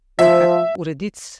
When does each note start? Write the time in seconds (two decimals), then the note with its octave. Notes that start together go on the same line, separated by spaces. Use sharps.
0.19 F3 E5